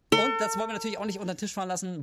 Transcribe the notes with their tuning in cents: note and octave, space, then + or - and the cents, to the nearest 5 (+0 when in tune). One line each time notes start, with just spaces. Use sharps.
A4 +40